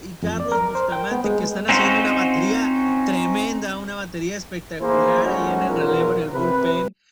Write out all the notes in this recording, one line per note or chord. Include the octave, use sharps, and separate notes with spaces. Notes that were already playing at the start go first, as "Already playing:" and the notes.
F2
D5
A#4
C5
G5
B3
G#3
C4 C#4 D#4 F4 F#4 C5
A1 A#3 E4 G#4 C5
F#3 G3 A3 C#4 D#4 F#4
B1 E2 F3 F#3 F4 A#4
C3 B4